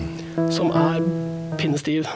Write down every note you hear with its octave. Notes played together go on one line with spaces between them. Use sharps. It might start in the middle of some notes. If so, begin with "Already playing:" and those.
Already playing: E3 E4
E3 E4
F4
E3 E4
D#3 D#4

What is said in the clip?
Som er pinnestiv.